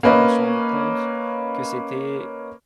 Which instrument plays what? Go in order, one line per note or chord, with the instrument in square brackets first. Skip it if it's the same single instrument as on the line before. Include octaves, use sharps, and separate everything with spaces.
[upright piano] A#3 C#4 B4 D#5